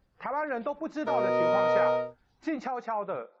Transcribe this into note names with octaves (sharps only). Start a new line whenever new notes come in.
B2 A#4 D#5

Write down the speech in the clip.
台湾人都不知道的情况下，静悄悄的。